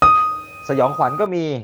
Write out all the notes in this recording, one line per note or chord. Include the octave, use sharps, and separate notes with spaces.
D#6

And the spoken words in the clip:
สยองขวัญก็มี